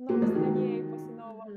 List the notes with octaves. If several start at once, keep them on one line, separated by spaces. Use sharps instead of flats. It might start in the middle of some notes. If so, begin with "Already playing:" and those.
F#3 A#3
F3 G#3
D#3 F#3